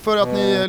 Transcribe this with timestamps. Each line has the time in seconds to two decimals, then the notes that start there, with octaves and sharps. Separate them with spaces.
0.18 B2